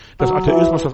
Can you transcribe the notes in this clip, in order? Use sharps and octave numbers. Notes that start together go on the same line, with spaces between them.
F#3
E3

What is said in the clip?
dass Atheismus das